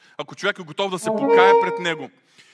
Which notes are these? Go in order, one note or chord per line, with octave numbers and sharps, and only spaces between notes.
A3
G#3
C#4
A#4